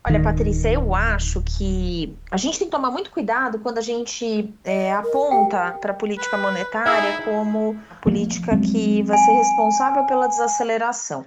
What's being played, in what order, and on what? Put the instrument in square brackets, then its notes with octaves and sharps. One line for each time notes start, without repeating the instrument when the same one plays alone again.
[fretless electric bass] D1 D#3
[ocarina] D#5
A#4
[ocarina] G4 [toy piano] G5
[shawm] B4
[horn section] D#4 G#4 [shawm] E4 [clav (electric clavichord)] E5
[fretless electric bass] F3 A3 A#3
F#3 G#3 C4
[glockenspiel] G#5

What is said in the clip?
Olha, Patrícia, eu acho que a gente tem que tomar muito cuidado quando a gente é, aponta para a política monetária como a política que vai ser responsável pela desaceleração.